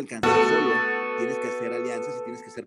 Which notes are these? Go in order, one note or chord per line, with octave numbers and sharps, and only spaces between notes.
A3 B3 F#4 A4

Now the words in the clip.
alcanza solo, tienes que hacer alianzas y tienes que hacer